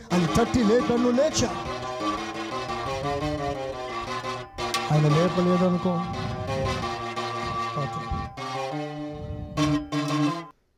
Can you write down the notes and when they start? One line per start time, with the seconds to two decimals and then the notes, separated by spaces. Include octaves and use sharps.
0.10 G#2
0.27 G2
0.45 G#2
0.62 G2
0.79 G2
0.97 G2
1.14 G#2
1.31 G#2
1.48 A2
1.65 A#2
1.82 B2
2.00 G2
2.17 G#2
2.34 G#2
2.51 A#2
2.68 A2
2.86 C3
3.03 C#3
3.20 D3
3.38 C#3
3.55 C3
3.72 B2
3.89 A2
4.07 A#2
4.23 A#2
4.58 A2
4.75 A2
4.93 G#2
5.09 G2
5.27 A2
6.13 A#2
6.30 B2
6.47 C3
6.65 A#2
6.82 A2
7.16 A2
8.37 B2
8.55 C3
8.71 D3
9.57 C#3
9.92 C#3
10.09 C#3
10.26 E3